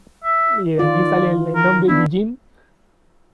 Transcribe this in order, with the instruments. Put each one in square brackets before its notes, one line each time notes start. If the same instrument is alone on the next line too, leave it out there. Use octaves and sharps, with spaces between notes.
[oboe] E5
[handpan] D#3 F4 [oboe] D5
[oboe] A#4
[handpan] B3 D4 [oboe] E4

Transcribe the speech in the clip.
Y de aquí sale el, el nombre Eugene.